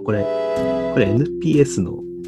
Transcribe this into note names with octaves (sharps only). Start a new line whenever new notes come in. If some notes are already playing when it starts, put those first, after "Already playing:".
G#4 B4 E5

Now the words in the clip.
これ、これ NPS の